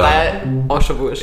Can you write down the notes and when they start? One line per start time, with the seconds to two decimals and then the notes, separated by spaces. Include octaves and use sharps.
0.02 C2
0.17 G1
0.32 G3
0.44 C3
0.68 F#1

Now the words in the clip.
drei, auch schon wurscht.